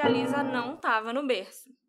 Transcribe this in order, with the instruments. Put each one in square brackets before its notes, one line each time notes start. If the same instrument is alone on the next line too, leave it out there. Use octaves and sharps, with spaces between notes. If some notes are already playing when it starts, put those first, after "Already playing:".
[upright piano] A#1 C3 B3 A#4 F#7